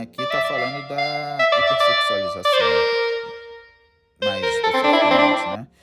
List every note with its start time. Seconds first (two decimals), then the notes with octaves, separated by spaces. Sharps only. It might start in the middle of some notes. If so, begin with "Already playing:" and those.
0.18 D5
0.31 E5
0.45 D5
0.58 F5
0.98 F5
1.39 E5
1.52 D5
1.67 E5
1.80 D5
2.45 D5
2.53 C5
2.61 A#4
4.22 C5
4.43 A#4
4.64 A4
4.74 C4
4.84 D4
4.93 E4
5.02 D4
5.11 C4
5.19 D4